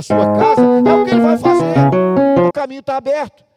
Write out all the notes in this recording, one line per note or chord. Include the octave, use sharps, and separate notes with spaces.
G#2
A4
B3
G#4
A#3
F4
E3
C#3
F#3
C#4
F3